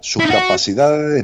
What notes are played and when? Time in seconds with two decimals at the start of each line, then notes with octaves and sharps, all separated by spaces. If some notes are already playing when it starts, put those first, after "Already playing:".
0.20 E4
0.25 D#4
0.30 F#4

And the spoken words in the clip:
sus capacidades